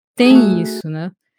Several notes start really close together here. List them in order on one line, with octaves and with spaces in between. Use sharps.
D#4 G#4 A3 F#4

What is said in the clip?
tem isso, né?